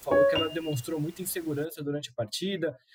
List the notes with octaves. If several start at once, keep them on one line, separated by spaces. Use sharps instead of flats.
C#5
F7